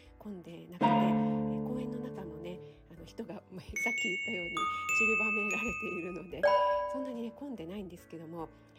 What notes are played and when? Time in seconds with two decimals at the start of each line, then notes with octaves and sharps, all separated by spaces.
0.81 D3 A3 C5 F5 A#5 B5
3.76 C#7
3.98 F7
4.57 D#6
4.89 E7
5.51 D#7
6.43 D5 G5 B5